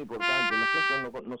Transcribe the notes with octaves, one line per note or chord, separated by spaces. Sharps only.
F4
G4